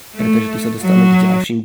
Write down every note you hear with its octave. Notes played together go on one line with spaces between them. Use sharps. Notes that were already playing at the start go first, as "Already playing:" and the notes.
A3
F#3